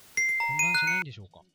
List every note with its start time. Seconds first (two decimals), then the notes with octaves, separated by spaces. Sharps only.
0.17 C7
0.29 C7
0.40 A#5
0.59 D#7
0.75 F#6
0.87 C#7